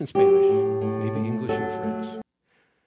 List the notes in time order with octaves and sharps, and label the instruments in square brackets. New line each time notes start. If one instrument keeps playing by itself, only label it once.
[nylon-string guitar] F#3 G4
A2
A2
A3
F#3 A4
A3